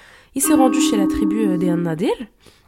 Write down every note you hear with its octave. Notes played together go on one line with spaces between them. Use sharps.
C#4 D#4 G4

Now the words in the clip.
Il s'est rendu chez la tribu euh, des An-Nadir